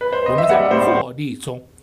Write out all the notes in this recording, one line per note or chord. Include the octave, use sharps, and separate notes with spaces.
B4
C5
D#5
E5
G3 F#5
A2 C5